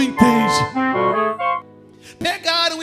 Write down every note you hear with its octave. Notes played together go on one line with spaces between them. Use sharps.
D3 A5 C6
C4
F2 B2 G3 F#4 C6 C#6
A3 G#4
C5 F5 C6 C#6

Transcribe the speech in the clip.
entendem. Pegaram